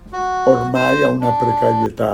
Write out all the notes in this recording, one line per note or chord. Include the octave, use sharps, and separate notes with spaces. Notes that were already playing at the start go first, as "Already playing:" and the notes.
F#4
C5
D4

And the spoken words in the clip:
ormai a una precarietà